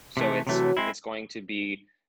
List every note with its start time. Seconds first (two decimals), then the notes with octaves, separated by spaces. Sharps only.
0.17 C3 E3 A3
0.47 C3 E3 F#3 A3
0.77 G#3 C4 E4